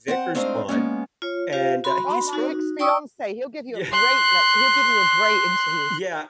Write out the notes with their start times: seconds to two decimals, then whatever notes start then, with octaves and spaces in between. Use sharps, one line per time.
0.08 C4 C5 F#5
0.35 G#3 A3 C4 D4 D#4 F5
0.69 G#3 A#3 B3 C#4
1.22 F4 C#5
1.53 F4 G4 C5 F5
1.84 F#4 B5 C6
2.33 D#4 F#4
2.79 D5 G5 C#6 D#6 E6
3.92 C6 F#6